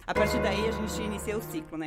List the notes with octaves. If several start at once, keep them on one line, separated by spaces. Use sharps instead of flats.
G1 D2 D#3 F3 F#3 G#3 B4 C7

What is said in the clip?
A partir daí, a gente inicia o ciclo, né?